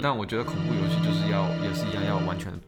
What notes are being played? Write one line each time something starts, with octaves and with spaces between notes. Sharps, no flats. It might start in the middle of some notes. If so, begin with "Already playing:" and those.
D3 E3 D5 D#5 B5 F6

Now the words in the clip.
但我觉得恐怖游戏就是要也是一样要完全